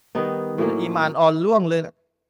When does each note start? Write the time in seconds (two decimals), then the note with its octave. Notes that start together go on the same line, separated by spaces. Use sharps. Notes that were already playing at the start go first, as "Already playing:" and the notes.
0.15 D#3 G3 B3 D#4
0.58 A2 F#3 A#3 C#4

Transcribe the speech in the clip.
นั่นแหละอีมานอ่อนล่วงเลย